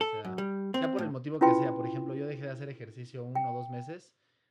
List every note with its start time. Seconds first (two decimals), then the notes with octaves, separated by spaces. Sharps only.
0.01 A4
0.25 F#2
0.38 G3
0.74 C4
0.98 A2
1.41 C#4 E4 F4 B4 G5 C6
3.35 G5